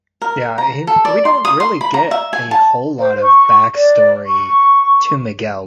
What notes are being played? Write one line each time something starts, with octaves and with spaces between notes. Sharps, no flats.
A#4
A#5
A4
D5
C6
D#6
C6
B5
A#5
E5
G#5
A5
C5
C#6
D5
C#6